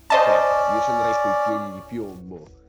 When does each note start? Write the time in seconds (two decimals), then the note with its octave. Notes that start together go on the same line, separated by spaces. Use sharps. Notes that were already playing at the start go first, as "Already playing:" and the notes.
0.10 C#4 C5 D5 D#5 A5